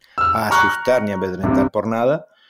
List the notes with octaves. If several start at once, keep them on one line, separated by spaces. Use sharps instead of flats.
E6 F6
A#5 C#6 F6 F#6
C2 G2 C3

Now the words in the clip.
a asustar ni a amedrentar por nada,